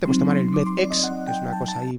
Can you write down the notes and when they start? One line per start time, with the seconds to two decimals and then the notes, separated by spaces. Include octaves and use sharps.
0.05 F#3 C4 D#4 C6
0.30 C6
0.54 D6
0.66 C6
0.78 D5
0.91 D#5
1.04 F#5
1.28 G5
1.53 A5
1.68 A5